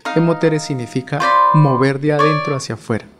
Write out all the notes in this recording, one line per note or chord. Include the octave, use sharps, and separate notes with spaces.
D#4 F5
F4 C5 D5 B5
C#5 D5